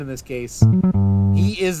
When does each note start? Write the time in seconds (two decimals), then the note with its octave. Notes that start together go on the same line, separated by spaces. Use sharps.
0.62 A2
0.73 F#3
0.83 F#3
0.94 G2